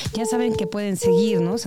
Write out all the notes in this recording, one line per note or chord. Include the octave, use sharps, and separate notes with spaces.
A4
A#4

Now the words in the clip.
Ya saben que pueden seguirnos